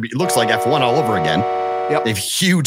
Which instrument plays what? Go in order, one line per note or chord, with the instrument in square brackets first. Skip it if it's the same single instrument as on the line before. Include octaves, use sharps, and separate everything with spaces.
[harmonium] F#4 A#4 D5 E5 F#5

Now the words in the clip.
be. It looks like F one all over again. Yep. They have huge